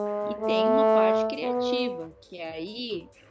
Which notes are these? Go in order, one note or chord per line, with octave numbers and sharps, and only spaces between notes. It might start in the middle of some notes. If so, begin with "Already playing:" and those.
Already playing: G#3
A3
B3